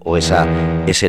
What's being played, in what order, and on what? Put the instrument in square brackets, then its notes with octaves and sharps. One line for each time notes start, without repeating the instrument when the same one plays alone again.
[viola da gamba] E2 D#3